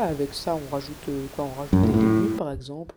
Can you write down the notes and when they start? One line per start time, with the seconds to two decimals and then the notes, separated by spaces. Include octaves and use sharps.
1.73 F#2
1.83 A2
1.94 A2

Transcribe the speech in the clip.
Avec ça, on rajoute euh, quoi On rajoute des légumes, par exemple.